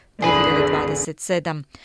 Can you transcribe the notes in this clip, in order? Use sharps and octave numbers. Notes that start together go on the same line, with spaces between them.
G#1 E2 D3 G#4 B4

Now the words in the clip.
2027.